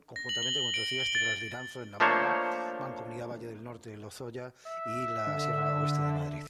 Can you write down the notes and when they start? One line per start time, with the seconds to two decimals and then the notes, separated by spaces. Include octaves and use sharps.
0.16 A#6
0.29 F#7
0.43 G7
0.74 D7
1.00 G7
1.15 A6
2.00 F3 A3 A#3 D4 C5 C#5
4.66 E5
5.27 D3